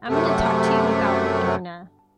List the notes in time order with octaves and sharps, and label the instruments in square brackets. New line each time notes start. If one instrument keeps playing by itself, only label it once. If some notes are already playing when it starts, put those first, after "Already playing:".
[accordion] F#2 C3 A3